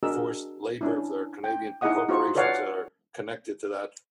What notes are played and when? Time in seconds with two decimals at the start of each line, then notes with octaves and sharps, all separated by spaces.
0.03 D4 F#4 G#4 A#4 D#5 E6
0.81 C#4 D4 E4
1.44 G5
1.81 D#4 E4 G#4 D#5 F#5 D#6
2.08 D#4 F4 F#4 G#4 C5 C#6
2.35 A4 B4 C#5 D5 F5 F#5